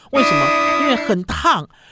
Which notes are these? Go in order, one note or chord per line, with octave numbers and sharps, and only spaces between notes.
D4 E4 D#6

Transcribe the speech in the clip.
为什么？因为很烫。